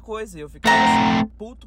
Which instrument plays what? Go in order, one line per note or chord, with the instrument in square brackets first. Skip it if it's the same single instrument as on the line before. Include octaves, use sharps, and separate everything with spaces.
[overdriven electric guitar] A3 C4 [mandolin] F#5 A#5